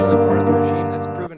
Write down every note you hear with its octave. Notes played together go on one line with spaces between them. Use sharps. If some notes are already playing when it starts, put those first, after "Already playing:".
Already playing: G2 A#4 D5
D3 A#3
G2
D3 A#3